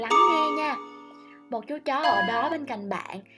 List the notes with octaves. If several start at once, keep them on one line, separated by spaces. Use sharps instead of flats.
G#4 A#5 D6 D#6 C#7
F5 B5 G#6